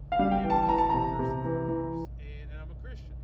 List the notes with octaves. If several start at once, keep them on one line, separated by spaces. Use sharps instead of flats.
F5
G3
G5
E3
A5
E3 A#5
A5
C3 A#5
C3
E3
E3